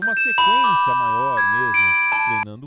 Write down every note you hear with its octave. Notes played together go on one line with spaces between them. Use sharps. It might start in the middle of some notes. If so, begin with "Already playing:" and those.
G6
E7
B5
D6
G#6
D7
A5